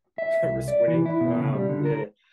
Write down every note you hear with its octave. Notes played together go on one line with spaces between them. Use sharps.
E5
C2
D5
E3
E4
B2
C#3
G3
D3
A#4